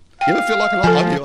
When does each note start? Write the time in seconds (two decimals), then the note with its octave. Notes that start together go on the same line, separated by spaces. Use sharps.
0.21 F5 G5
0.84 F3 A4 G#5